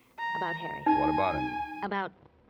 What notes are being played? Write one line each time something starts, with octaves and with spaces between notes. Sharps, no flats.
A#5
D#4 G#5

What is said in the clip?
About Harry. What about him? About